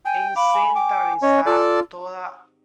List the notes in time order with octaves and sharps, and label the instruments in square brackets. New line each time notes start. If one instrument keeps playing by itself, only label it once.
[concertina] G5 [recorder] G#5
[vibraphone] F5 [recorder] B5 [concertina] D6
[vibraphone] G#5
[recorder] G5 [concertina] D6
[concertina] C#4 C#5 [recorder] D#5
[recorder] F4 [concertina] A4 D5 A5